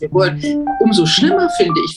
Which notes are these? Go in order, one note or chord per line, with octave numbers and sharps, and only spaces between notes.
D3
D4
G5
F#3
F5
D6